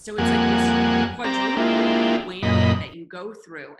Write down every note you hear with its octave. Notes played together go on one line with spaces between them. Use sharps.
F2 G3 A#3 F#5 G#5
C4 G4 D5 A#5
G#3 A#3 D4 E4 F4 G4
F#2 A#2 D#5 B5